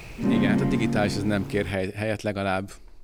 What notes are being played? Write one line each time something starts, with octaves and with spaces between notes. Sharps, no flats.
C#3 F3 G3 A#3 C4